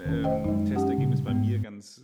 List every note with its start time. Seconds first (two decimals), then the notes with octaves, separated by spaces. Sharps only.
0.05 F1 D#3 C#4
0.24 C5 D#5 G5
0.44 F#2 G#3 D#4
0.75 C#4 G4 F#5
0.98 G2 A#2 C#3
1.28 G#2 G#3 B3